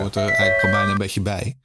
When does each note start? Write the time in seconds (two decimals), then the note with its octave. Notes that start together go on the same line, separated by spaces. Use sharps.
0.17 E5
0.28 B6
0.42 C#5
0.59 G6
0.75 D6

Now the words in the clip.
hoort er eigenlijk gewoon bijna een beetje bij.